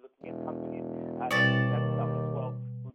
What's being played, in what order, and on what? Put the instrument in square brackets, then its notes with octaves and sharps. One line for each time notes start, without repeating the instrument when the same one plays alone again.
[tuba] E1
[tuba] C2 [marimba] B2 G3 [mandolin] C#5 D5 A5
[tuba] D#2